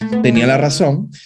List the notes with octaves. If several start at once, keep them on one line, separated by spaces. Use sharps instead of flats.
A3
B3
G#3
E3
D#3